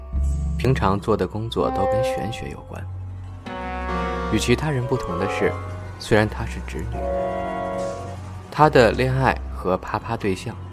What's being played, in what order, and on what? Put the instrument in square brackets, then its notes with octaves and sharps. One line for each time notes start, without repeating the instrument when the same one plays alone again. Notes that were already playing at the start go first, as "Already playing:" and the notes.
[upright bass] C#2 E3
[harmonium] C4
[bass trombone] F#3 [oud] B3
[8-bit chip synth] F3 F#4 [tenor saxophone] A#3
[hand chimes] B5
C#5
A4 C#6 D6
G#4 C5 C6 C#6 E6
C#4 B4 F#5 G#5 D#6 F6
D#5 C6 C7
[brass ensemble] F#2 E3 C#4 F5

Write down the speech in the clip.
平常做的工作都跟玄学有关。与其他人不同的是，虽然她是直女，她的恋爱和啪啪对象